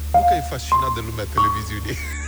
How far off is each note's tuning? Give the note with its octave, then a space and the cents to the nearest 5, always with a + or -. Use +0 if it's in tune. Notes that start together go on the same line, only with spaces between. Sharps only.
F5 +15
C6 +10
C#6 +20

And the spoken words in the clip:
Luca e fascinat de lumea televiziunii.